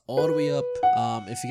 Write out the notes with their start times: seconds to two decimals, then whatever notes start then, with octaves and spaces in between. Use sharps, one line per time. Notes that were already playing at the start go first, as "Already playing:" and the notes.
0.17 B4
0.83 F#5